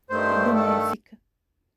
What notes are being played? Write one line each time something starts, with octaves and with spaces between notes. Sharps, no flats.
G2 D#3 A3 C5
A4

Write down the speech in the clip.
e benéfica.